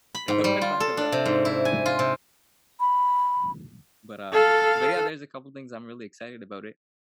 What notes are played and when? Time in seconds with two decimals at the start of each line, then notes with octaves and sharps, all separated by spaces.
0.15 B5
0.28 G#2
0.44 G3
0.61 F4
0.80 A4
0.97 D4
1.12 C3
1.26 G#2
1.45 E4
1.65 G#5
1.86 F4
1.99 C3
2.80 B5
4.32 A4 F5